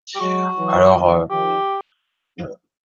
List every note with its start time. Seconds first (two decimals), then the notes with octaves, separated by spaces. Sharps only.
0.15 G4
0.19 F#3 G#3 F#4
0.57 E3 F#3
0.94 D#3 F3
1.30 D#3 F3 G4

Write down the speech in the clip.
Alors, euh,